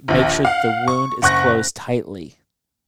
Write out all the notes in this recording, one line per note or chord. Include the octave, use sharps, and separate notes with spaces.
A#1 D#2
F5 F#5
C#6
F#1 F#5 C#6 F#6 A#6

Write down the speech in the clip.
Make sure that the wound is closed tightly.